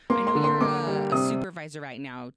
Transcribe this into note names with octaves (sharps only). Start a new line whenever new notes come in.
A#3 C6
C6
D3
C6
A#3 D6
G3
C3 D#6